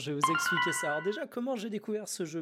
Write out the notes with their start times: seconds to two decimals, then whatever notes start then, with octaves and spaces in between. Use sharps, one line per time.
0.24 C6
0.35 F6
0.46 F#6
0.57 B5
0.68 F#6